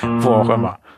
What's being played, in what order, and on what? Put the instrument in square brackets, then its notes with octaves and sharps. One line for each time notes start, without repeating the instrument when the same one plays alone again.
[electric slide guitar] A#2